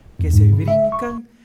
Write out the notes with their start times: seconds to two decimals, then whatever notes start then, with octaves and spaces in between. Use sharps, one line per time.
0.19 E2
0.33 G#2
0.53 C#3
0.68 E5
0.92 C#6